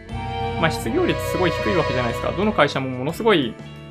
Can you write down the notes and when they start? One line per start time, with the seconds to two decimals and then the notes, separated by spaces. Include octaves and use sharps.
0.11 A#1 F#2 B2 A#3 G5
0.90 B4 C#5 D#5